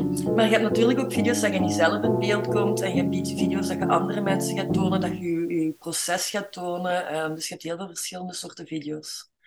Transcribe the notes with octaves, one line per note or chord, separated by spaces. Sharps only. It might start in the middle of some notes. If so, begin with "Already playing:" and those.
Already playing: F2 C#3 F#3 D4
B2 G#3 B3 F4 A4
B2 G#3 B3 F4 A4
G#2 G#3 D4
G#2 G#3 D4
B2 A3 F4 A4
B2 A3 F4 A4
F#2 C#3 F3 G#3 C#4
F#2 C#3 F3 G#3 C#4
C#3 F3 A3 F4
C#3 F3 A3 F4
A1 G#2 F#3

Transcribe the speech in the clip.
maar je hebt natuurlijk ook video's dat je niet zelf in beeld komt. En je hebt video's dat je andere mensen gaat tonen, dat je je, je proces gaat tonen. Ehm, dus je hebt heel veel verschillende soorten video's.